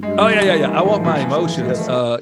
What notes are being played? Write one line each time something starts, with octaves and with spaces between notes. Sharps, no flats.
G#3
G3
E3
D#3
E3
F3
E3
F3
E3
G#3
A3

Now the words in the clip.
moved. Oh yeah, yeah, yeah. I want my emotions. yes. Uh,